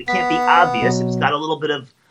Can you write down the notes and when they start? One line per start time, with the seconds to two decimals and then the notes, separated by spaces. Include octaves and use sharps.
0.08 B3 B6
0.82 B2 F#3